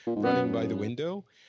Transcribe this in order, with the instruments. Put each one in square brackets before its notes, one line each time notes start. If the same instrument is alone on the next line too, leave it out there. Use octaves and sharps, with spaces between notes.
[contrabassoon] A#2
G#2
[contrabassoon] F#2 [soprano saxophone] B3